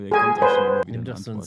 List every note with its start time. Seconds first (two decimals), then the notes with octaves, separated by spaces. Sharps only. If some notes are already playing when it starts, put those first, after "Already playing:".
0.12 G#4 G#5
0.42 B4 C5